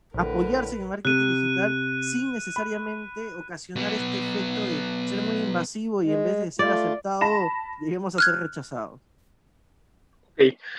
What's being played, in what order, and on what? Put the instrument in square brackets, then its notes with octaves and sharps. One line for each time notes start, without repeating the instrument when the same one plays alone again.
[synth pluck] A#1 [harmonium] A2 D3 [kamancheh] A#4 B4
[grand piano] C3 [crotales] F#6 D#7
[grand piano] B5
[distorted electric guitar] F#3 B3
[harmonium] G#3
[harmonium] A3 F4 [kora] D5
[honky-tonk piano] A5 B5 A#6 E7
[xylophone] F6 F#6 G#6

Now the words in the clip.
apoyarse en el marketing digital sin necesariamente ocasionar este efecto de ser muy invasivo y en vez de ser aceptado, lleguemos a ser rechazados. Ok,